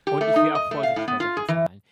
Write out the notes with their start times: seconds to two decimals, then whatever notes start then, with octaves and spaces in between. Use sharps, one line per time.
0.07 G4
0.21 A3
0.36 D#4
0.55 D#5
0.71 A3
0.83 F5
0.96 A2
1.08 B3
1.20 F4
1.37 G#4
1.48 E3